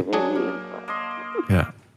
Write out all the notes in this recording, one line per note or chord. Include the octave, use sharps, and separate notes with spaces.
F#3 D4 G#4
A#3
A#3 D#5 C6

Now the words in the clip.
Unangenehm jedenfalls. Ja.